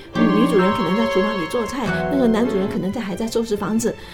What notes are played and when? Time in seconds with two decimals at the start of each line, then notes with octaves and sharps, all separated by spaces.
0.15 F3 D4 D#4 G4 C#5 C6
0.59 A#5 E6 G6
1.86 E2 F#3 F#5
2.43 C#4 G#4 A4